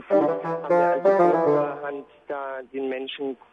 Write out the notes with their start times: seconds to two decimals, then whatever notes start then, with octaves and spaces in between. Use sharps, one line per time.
0.11 G3
0.21 D3
0.26 E3
0.44 E3
0.69 F3
1.05 G3
1.18 F3
1.32 E3
1.46 D3